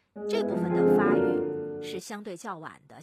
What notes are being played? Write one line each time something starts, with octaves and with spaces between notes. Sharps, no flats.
G#3
B3 E4
F3
G#3 C4 F4 G#4
D3
F#3 A#3 D4 F4
D3